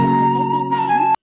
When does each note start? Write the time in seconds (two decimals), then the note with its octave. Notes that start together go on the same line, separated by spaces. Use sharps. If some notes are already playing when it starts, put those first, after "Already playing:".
Already playing: C#3 F#3 A#3 A#5
0.70 A#5
0.79 A5
0.88 G#5
0.98 A5